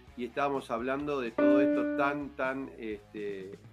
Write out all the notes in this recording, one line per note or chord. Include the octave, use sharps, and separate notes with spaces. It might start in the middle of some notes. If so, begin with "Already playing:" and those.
D4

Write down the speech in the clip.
y estábamos hablando de todo esto tan, tan este,